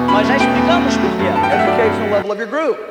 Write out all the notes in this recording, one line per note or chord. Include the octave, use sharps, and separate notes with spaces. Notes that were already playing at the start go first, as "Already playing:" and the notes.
Already playing: E2 B2 C#6
C#4 B5
A3
B2 G5
E2
C#4
A3
F#3
G2
G2 A5
G5
A3 F#5
E5
F#3 D5
G2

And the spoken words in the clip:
Nós já explicamos por quê. Educational level of your group.